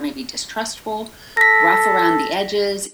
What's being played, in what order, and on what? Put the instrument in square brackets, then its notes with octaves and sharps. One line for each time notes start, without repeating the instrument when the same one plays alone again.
[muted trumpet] A4 [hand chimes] A#6 B6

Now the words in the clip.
maybe distrustful, rough around the edges,